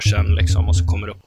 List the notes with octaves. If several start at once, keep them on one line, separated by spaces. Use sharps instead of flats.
G#2
F2
E2
F2
F#2
F2
E2
F2
F2